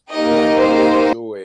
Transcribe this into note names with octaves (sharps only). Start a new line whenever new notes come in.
A#3 D#4 G4 D#5
C5